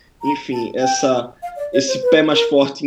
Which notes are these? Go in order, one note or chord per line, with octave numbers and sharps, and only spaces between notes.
A#5
A5
G5
F5
D5
C#5
C5
B4
A#4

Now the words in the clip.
enfim, essa, esse pé mais forte